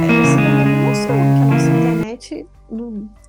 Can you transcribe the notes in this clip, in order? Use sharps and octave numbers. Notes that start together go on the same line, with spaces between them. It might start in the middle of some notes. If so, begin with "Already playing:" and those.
Already playing: E3
A#3
C#3
G#3
G#3
C#3
E3 A#3